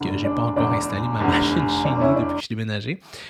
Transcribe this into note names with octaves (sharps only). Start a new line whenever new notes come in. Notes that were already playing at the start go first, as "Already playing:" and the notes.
Already playing: F1 E2 D3
D4
F1 E2 D3 D4
F1 E2 D3
F1 E2 D3 D4
C#4 E4
D4